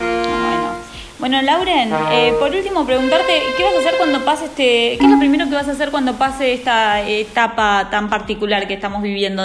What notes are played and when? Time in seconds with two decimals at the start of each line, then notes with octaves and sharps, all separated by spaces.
0.01 A#3 F4
1.91 D#3
2.93 C5
5.00 C#4 G#5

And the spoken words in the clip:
Bueno, bueno, Lauren, eh, por último preguntarte, ¿qué vas a hacer cuando pase este, qué es lo primero que vas a hacer cuando pase esta etapa tan particular que estamos viviendo